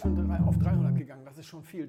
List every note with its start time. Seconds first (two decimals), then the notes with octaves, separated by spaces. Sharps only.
0.05 D#2 G3 D4
0.39 E2 A2 D#3 F3
0.75 C3 F3